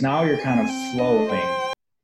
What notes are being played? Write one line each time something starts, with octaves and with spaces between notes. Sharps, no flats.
G5
C4 G#5
G5
D4 D#5
C5 G5